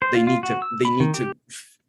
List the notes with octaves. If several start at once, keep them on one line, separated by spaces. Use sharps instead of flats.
C5
F4
F4
F#4
E6
B5
D#3
G4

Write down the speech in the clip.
They need to they need to